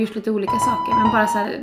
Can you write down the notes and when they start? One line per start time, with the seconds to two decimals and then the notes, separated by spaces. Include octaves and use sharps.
0.48 B5
0.62 B5
0.91 B5
1.05 A#5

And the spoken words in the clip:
gjort lite olika saker. Men bara så här,